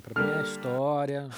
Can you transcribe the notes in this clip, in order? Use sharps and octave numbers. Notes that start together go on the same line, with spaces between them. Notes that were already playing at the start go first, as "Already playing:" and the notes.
D3 G3 A#3 F6